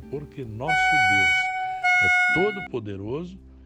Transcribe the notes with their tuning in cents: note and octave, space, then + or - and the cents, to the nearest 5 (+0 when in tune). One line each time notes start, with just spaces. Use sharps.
F#5 +20
F#5 -35